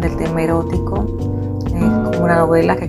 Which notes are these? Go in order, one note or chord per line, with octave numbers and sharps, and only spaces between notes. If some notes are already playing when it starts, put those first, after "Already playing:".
A#2
B2 A3 F5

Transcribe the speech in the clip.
del tema erótico, es como una novela que